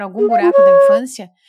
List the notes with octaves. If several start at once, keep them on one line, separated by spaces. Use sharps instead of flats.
G#4
F5
F4
C#5